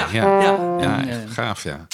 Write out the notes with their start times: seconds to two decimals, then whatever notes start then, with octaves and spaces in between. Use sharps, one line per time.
0.22 G3
0.58 F3